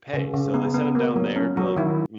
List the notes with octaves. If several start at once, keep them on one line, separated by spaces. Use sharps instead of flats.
C#3
C#3
B3
B3
A#3
F#3
C#4
F#3 F#4
D#3 E4